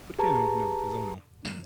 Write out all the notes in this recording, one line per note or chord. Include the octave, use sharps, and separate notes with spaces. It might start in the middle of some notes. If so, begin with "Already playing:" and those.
G4 G#4 B4 A5 A#5